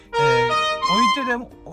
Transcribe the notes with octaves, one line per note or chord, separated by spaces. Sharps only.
A#4
D#5
C6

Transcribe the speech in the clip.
えー、置いてでも、